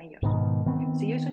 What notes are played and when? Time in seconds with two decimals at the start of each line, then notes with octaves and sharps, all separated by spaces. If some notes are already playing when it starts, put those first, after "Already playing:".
0.23 G#2 B2 D#3
0.66 D#3 B3 C4